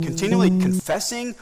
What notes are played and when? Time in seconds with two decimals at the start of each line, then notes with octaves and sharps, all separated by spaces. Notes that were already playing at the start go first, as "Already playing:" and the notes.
Already playing: E3
0.31 F#3